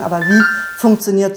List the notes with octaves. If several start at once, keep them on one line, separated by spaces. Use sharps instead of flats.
A6
G6
F6